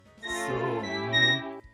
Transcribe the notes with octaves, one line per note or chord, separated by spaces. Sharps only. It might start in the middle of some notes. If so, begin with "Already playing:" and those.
A3 C#4 F4 A4 A#6
C#4 E4 G4 B6
A#6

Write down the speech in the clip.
そうね。